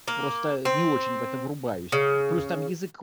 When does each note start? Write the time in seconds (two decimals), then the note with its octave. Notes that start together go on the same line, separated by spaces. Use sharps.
0.08 A#3
0.65 C4
1.92 C#3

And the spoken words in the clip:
просто не очень в это врубаюсь. Плюс там язык